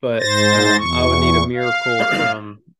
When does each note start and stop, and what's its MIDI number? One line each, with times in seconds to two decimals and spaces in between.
0.20 0.77 44
0.20 0.77 72
0.20 0.77 93
0.20 0.77 94
0.77 1.43 40
0.77 1.43 85
1.55 2.32 77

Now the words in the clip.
But um, I would need a miracle from